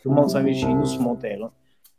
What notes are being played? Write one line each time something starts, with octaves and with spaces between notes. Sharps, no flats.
C3
G3
C3
C2
C3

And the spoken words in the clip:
Tout le monde s'en vient chez nous sur mon terrain.